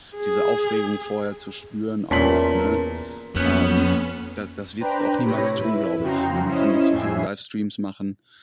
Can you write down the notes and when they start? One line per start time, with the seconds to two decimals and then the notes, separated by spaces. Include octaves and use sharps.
0.17 G#4
2.11 E2 A#2 C#4 A#4 A5 C6 B6 F#7
3.36 F2 A#3 B3 C#4
4.80 D4 B4 C5 G5 A#5 B5
5.24 A2 C3 G4 B4 C#5 A#6
5.57 E4 B4
6.02 F2 C#3 F#4 G5 A#5 C6
6.47 C#4 E4 C5 D#5 E7
6.91 F2 A2 E5 G#5 C7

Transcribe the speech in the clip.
diese Aufregung vorher zu spüren auch. Ne? Ähm, das, das wird es auch niemals tun, glaube ich. Ne? Man kann noch so viele Livestreams machen,